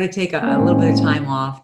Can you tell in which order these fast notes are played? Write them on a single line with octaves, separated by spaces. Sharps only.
A#3 C#4 G#3 C4 A2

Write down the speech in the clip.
to take a, a little bit of time off